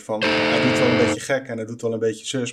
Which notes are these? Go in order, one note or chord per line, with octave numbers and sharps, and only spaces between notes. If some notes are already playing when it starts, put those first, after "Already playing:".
D#4 A4 C5